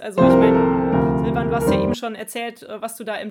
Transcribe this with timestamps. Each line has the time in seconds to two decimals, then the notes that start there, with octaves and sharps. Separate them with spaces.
0.17 C2 C3 F3 C5
0.30 A#4
0.42 A4
0.54 A#4
0.92 D2 C3 F3 A#4
1.62 A#4
1.67 F2 D#3 G3 C5